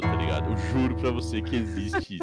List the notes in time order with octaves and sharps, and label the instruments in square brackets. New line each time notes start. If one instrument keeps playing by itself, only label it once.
[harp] E2 G#2 E4 C#5 C7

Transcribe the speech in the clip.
tá ligado? Eu juro pra você que existe